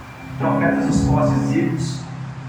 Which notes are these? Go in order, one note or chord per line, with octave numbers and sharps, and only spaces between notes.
G#3 B3 C#4